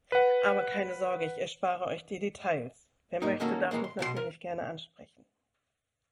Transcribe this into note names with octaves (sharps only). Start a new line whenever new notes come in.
B4 F#5
G#2 A#3 D#4
D#3 F#3 A#3 C#4 F#4 A4
E3 F#3 G#3 A#3
C6
B1 B2 F#4 C6
A#4